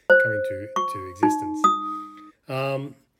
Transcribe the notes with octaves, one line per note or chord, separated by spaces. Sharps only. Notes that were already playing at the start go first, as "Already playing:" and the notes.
C5
C#6
D#4
D#6